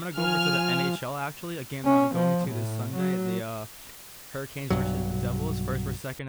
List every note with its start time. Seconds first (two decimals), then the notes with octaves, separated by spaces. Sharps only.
0.18 F3 G#5 F6
1.85 C#4
2.15 F3
2.49 A2
2.95 F#3
4.70 B1 G2 F#3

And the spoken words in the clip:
gonna go over to the NHL actually, a game that I'm going to this Sunday. The uh, Hurricanes versus the Devils, first versus second